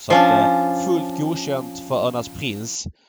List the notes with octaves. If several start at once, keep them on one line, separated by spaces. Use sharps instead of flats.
F3 C#4 D4